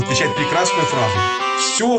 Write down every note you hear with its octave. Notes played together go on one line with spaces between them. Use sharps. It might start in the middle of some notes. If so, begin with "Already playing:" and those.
Already playing: G3
C5
B4
G3
F#3
G3
A3 B4
B3 F#4
C4 G4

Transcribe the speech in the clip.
отвечает прекрасную фразу. «Все,